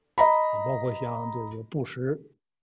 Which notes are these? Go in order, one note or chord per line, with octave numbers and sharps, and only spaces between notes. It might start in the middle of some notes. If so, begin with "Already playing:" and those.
D#5 A#5 B5